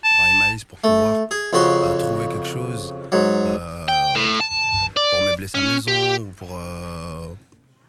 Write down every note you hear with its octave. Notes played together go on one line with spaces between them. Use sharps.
A5
A3
G#4
F2 C#3 F#4 C6
G#2 F#3
G5
A2
A5
D5
C#4
G4